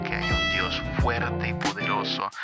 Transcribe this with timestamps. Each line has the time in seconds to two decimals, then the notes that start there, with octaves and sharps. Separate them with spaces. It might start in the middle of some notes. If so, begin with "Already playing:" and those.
Already playing: D3 F3
0.21 E5
0.53 C3 E3
0.85 C3 E3
1.17 D3 F3
1.80 C3 E3 D5